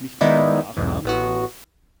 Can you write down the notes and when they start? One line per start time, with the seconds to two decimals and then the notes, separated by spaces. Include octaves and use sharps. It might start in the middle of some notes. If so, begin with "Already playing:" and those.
0.21 D#3 G#3 B3 D#4 E4 D5
0.77 B1 E2 G#2 E3
1.05 A1 B3 F#4